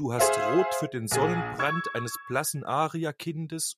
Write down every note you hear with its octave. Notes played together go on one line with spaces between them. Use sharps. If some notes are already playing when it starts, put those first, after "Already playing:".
G#4 C5 E5 F5
A#1 G#4
C#6 E6 G#6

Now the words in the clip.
du hast rot für den Sonnenbrand eines blassen Arierkindes